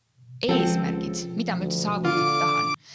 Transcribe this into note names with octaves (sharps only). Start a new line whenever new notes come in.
C#2 F3 C4 A4
D2
D3 F4 D6